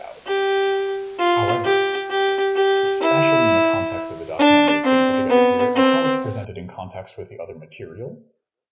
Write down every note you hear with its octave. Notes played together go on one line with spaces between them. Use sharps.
G4
F4
G4
G4
G4
E4
D4
C4
B3
C4